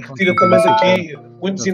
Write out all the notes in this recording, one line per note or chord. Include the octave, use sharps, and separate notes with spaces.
C#7
E6
E5
A5
C#5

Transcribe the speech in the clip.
Retira também daqui muitos Exatamente.